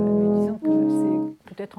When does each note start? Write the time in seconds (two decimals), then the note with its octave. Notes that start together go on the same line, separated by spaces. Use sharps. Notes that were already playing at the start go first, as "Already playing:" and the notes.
Already playing: E2 B2 G#3
0.64 C#3 G#3 D#4